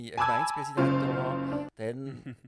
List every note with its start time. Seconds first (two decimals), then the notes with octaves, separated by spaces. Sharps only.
0.17 G#5 A5 B5 D6 E6 G#6
0.77 F#1 C#3 F4 C5
1.52 D4